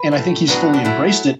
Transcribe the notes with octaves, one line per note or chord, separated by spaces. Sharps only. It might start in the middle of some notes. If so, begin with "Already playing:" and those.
Already playing: B4
A2 A3
A2 F#3 B3 D4
D4
F#3 A3 E4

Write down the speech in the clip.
And I think he's fully embraced it.